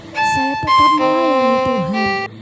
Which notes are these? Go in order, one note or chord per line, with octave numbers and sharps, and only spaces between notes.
A5
C6
C4
G4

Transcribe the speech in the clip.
saya tetap melayani Tuhan,